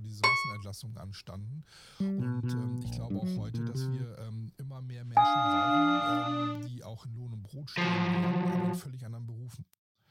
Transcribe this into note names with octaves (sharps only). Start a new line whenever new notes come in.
C#6
G3
B2
B2
A#1
G2
F#3
A1
A#2
C3
D4 F5 G#5 D#6
F3 F#3